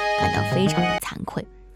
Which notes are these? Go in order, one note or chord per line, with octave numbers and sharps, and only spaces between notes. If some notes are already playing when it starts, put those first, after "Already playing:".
Already playing: G#4 D#5 G#5
F#2
G#2
C3
D#3 G#4 D#5 F#5
F3